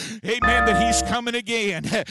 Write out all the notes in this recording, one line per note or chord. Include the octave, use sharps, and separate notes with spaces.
C2 F5 D#6 A6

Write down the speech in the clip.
Amen, that He's coming again.